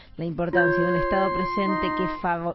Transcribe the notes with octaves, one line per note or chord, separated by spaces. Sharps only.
F4 C#5 C6 G6
D#4